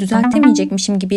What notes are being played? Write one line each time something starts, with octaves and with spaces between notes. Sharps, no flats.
G3
B3
A3
D4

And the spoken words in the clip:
düzeltemeyecekmişim gibi